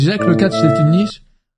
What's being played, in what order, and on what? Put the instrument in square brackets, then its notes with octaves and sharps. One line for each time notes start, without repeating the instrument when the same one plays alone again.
[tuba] A2 [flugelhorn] D5
[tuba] A2 [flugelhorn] E5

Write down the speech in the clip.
J'ai que le catch c'est une niche,